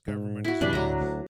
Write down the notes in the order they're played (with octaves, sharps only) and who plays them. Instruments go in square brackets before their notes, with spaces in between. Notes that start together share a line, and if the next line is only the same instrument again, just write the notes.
[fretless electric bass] G#2
[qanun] E4 F#4
[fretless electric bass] F#2 C3 E3 [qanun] G3 D4 D5
[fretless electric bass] D2 A2 [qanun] F#3 A#5
[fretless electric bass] D2